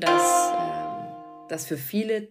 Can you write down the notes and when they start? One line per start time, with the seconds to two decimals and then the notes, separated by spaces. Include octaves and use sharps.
0.06 D#3 C4 F4